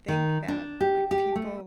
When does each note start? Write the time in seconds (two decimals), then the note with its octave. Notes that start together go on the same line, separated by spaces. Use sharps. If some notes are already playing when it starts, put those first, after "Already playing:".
0.08 D#3
0.48 D4
0.81 G4
1.11 G4
1.36 A3